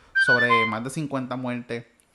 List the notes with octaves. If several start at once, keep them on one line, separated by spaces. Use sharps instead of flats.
G6
F#6
A6
C6